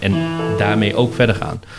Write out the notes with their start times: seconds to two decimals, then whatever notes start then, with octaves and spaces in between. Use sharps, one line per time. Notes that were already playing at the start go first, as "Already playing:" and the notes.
0.12 E3 E4
0.39 A4
0.67 E3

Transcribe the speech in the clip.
En daarmee ook verder gaan.